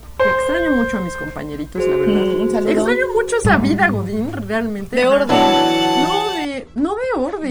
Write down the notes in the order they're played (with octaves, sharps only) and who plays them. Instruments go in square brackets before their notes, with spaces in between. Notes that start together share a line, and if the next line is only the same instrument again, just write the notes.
[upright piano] C5
[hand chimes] F#4 G#4 C5
[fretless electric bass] G#2 G3
[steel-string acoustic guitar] E3 F#3 D4 [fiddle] F#5 A5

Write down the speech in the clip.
que extraño mucho a mis compañeritos, la verdad. Mm, un saludo. Extraño mucho esa vida Godín, realmente. De Ajá. orden. No, de, no de orden.